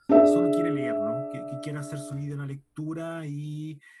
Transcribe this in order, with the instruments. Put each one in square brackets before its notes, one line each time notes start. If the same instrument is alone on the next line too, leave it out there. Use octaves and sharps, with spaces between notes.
[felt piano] D4 G#4 E5